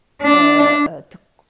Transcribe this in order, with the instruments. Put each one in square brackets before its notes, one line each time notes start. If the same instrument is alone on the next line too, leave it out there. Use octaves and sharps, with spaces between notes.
[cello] D4